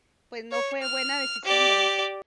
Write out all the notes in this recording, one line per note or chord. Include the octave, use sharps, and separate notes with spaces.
C#5
F6
G4 D5